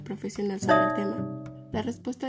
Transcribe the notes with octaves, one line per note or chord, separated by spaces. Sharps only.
D#4 C#5 D5 E5 D#6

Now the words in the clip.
profesional sobre el tema. La respuesta